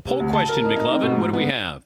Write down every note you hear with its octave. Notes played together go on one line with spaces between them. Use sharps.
C3
D2
A5
A#4
D#4
D#4
C4
B2
G#2
B3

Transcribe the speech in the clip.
Poll question, McLovin. What do we have?